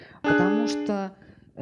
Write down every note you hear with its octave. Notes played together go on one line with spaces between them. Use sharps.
D4 G#4 F#6